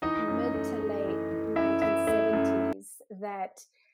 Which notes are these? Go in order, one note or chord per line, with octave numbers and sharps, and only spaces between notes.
E3 D#4 D#5
F#2
A3
A3
E3
E3
F#2 E4 E5
E3 E4 E5
A3 E4 E5
F#2